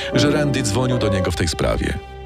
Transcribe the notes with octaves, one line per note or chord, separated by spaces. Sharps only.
C#5
G2 D3 F3 G#3 C#4 D5
C#5
C5
C#5